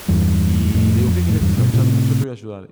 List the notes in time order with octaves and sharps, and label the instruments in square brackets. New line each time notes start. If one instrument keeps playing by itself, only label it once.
[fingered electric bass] E2 G2
G2
F2 A2
F2
A2
E2 G2
G2 B2
A2 C3